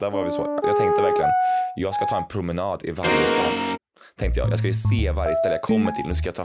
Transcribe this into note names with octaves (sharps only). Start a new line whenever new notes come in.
D4
G#4
F#5
G#5
F#2 G#3 A#3 B3 D#4 F#4 A#4 C5
A#1
A2
G#2
D2
E5
A3
G#5
D#2